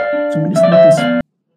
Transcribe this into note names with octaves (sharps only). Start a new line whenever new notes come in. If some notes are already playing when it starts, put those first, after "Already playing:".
Already playing: D5 F5
D4
F2 E5
D5
C5 E5
B3 D5 F5